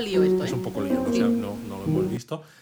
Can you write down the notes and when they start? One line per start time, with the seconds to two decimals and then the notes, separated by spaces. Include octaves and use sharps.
0.14 F#3
0.75 C#4
0.90 C4
1.05 A#3
1.86 D#3
1.95 F#3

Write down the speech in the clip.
lío esto, Es ¿eh? un poco lío, no, Sí. Mm. O sea, no, no lo hemos visto.